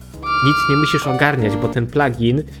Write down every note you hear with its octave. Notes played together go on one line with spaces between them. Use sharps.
D6 F6
D5 F#5
A#3 D4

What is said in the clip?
nic nie musisz ogarniać, bo ten plugin